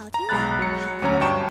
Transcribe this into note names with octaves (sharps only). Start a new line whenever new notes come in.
A#5
B1 G#3 A#5 B5 F#6 A6
F#3 C#7
D2 F#3 C#4 C#5 A#5
G2 G5 A5 C#6 E7